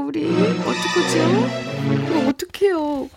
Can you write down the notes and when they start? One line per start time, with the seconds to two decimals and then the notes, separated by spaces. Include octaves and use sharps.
0.19 A#2 F3 F#3 D#4 E6
0.56 A5 B5 D6 D#6 A6 A#6
0.94 B2 F#3 A#3 C4
1.31 E5
1.62 A2 C#3
1.96 A3 D4 F5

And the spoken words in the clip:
우리. 어떡하죠? 이거 어떡해요.